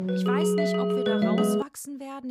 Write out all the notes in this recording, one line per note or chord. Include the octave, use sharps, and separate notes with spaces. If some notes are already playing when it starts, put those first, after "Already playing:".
Already playing: F#3
B4
G#4
G#4
E5
G#4
G#4
G#3 B4
F#3 A3 E5
G#3 B3 G#4